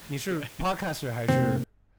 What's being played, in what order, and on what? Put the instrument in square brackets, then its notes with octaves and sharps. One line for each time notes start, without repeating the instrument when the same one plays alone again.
[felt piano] F1 C3 A#3 [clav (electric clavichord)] C4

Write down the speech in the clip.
你是 podcaster 还是？